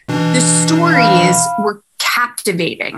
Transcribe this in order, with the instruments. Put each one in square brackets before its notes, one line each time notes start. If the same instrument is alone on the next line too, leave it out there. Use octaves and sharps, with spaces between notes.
[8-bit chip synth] B2 E3 D4
[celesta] F5 B5 F6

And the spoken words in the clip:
the stories were captivating.